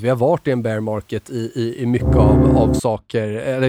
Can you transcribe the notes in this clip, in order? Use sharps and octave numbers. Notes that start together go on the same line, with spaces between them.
D2 C3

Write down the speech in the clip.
Vi har varit i en bear market i, i, i mycket av, av saker, eller